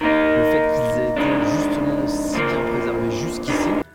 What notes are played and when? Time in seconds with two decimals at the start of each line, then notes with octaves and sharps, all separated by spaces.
0.01 D#3 A#3 D#4
1.16 F2 D#3 G#3 D4
2.32 C2 A#2 F3 A#3
3.48 G2 D#3 G3 D4